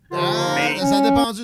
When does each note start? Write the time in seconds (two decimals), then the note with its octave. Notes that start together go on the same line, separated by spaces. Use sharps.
0.12 D#2 D3 F3 F4
0.47 D#4
0.80 C#4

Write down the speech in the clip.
Ah, ça a dépendu.